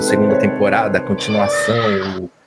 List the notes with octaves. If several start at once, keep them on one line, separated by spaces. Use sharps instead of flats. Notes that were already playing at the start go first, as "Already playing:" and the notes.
Already playing: C#2 C3 D#3 A4 B4
C5
C#5
D5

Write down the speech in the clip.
segunda temporada, continuação,